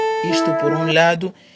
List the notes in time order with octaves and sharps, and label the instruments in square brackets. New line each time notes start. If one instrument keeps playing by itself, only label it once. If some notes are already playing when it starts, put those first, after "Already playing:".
Already playing: [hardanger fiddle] A4
[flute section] E4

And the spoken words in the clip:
Isto por um lado,